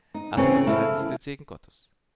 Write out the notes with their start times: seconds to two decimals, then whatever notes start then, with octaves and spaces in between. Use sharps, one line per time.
0.14 D#4
0.37 C#3 E3 A#3 C4 C#4
0.67 E4 A4 F5